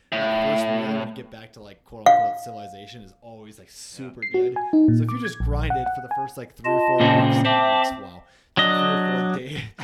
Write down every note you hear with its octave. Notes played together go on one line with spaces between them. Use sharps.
A2
F5
C7
F#4
G#5
D#4
A#2
D6
G#6
A#1
F#5
F#5
G#5
F4 D#5 A5
A#2 C#3 C4
C4 E5 A5 D6
F#3 D4 D#5